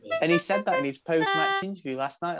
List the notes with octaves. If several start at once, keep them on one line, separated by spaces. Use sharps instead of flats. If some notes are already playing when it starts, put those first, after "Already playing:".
E5
D5
C5
C5
A4
G4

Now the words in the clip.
And he said that in his post-match interview last night.